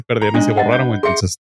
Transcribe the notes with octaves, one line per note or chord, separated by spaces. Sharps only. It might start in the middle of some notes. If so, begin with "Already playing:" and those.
A#5
G#3 D4 D#4
D#5 F#5
B4 G6
G#4 E5 C6 C#7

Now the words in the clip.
perdieron y se borraron, güey. Entonces